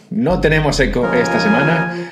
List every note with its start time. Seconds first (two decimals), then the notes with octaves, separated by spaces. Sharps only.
0.30 G1
0.70 E1
1.03 D#2 C#3 F3 A#4 G#5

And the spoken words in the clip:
No tenemos eco esta semana.